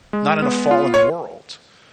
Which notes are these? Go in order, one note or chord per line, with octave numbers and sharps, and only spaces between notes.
G#3
B3
F4
C#5